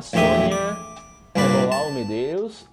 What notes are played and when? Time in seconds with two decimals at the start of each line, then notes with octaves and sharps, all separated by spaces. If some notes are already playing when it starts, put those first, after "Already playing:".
0.13 A#1 E2 A2 G4 E5 D#6
0.52 D6
1.36 C2 G2 A#2 D4 B4 D5
1.72 A5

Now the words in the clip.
Sônia Rebolau Medeiros,